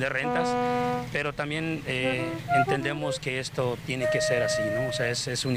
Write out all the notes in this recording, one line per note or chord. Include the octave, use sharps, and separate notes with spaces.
B3
C4
E4
F5
G4
E4
C5
D#5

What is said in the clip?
de rentas pero también eh, entendemos que esto tiene que ser así, ¿no? O sea, es, un